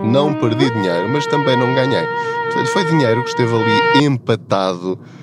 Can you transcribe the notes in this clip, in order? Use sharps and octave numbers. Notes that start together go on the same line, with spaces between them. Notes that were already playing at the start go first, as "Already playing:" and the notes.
Already playing: G3
D#4
A#4
A#4